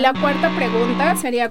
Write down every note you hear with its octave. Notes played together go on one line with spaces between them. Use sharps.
F#3 D#4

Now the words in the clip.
la cuarta pregunta sería,